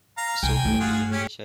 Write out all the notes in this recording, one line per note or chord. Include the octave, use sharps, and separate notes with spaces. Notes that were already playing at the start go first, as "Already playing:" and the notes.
F5 A#5
C2 G5 G#5
G2 A3
F4 F#4 G#4
C#4 G4